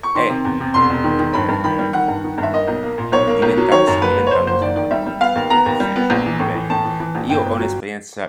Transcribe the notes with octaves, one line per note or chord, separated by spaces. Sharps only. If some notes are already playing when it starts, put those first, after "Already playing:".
C#6
D#3 C6
C3
E2
C3
E1 C6
E1
D#3
D#3
G2 B5
G2
D#3 B5
G3
D#3 F#5
G2
D#3
G2
E5
A#3 D#5
B1
A#3
A#2
B1 C#5
A#3
B1
F#3
D#3 C#5
F#2
F#1 B4
F#1
C#5
F#1 C5
F#1 C5
D#3 D5
D#3 D5
G3 E5
G3
B3 F5
D#2
B3 A#5
D#2
G3
B3
A#1
E3
A2
E3
A2 A5
E3
E3
A#1
G1 G5
G1
F#3